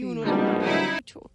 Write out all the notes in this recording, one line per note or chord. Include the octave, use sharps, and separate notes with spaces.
A#1 B2 G3 G#3 D#4 A5
D3 F#3 G3 D#4 E4